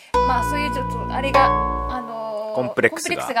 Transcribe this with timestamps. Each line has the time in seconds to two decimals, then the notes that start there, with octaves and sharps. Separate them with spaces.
0.14 A#1 B4
1.34 D3 C#5